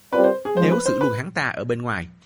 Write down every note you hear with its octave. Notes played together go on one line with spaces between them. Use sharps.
G3 C4 F4 A#4 B4 D5
C5
G#4
F3 G#3 C#4 C5
B4
C5
B4